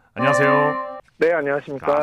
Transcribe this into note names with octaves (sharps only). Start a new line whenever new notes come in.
C4 D5
C4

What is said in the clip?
안녕하세요. 네, 안녕하십니까.